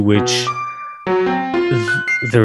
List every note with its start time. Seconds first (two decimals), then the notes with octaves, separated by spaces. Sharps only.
0.15 B2
0.47 D6
1.07 F#3
1.26 C4
1.54 F4
1.88 F#6
2.08 C7